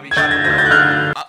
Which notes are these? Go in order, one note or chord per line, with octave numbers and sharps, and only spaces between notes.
G#6
D3 G6 A6
G#6 A#6
D2 G#6 A#6
G6 A6
F#6
D3 F6 G6